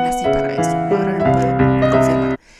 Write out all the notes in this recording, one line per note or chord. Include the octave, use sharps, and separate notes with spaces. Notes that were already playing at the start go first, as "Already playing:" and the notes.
Already playing: B3 F#5
C#3 E5
E3 F5
G3
E5
C2 F5
C2
D#5
C3 E5